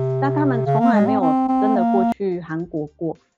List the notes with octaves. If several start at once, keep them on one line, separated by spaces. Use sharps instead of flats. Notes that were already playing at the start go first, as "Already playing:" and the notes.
Already playing: C3
C#3
A#3
G#3
C4
C4
C4
A#3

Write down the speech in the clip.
但他们从来没有真的过去韩国过，